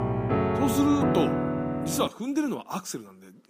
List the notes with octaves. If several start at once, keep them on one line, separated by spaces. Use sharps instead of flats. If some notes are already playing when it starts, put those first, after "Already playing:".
Already playing: B1 A2 G3
F#2 C#3 F#3 A3
E2 D3 F#3 B3 E4